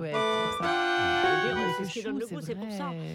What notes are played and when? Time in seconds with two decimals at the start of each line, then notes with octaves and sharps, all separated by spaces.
0.13 A3 B4 D6
0.63 D4 F4 F#5 G5
1.24 F#4 C#5
1.56 B4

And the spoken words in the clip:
Ouais, Ah c'est pour ouais. ça. Mm. Ah avec c'est le ce qui chou, donne le goût, c'est pour ça.